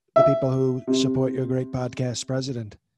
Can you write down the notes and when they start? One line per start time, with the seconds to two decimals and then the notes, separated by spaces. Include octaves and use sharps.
0.16 E5
0.87 C3